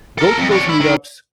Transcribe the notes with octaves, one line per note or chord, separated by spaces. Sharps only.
A4 A#4
F2
D4 C#5
E4
D#3